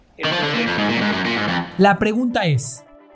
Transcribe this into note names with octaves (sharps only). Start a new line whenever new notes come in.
D#3
F3
D3
A#2
F2
G#2
A#2
F#2
G#2
F#2
A#2
G#2
F2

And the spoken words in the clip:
el progreso que tienes. La pregunta es,